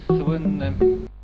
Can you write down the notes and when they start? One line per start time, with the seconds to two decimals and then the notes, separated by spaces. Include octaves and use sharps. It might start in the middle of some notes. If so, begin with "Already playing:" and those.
Already playing: G1
0.10 E3 F#4
0.27 E3
0.45 G3
0.63 F#2
0.80 A3 F#4